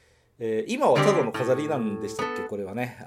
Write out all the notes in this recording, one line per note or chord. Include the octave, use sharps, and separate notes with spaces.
D3 G3 G#3 C4 G4 D5
A2
B3 A4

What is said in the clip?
えー今はただの飾りなんでしたっけ？これはね。